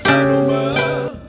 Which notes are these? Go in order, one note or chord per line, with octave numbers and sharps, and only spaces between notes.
C#3 G4
B4 G5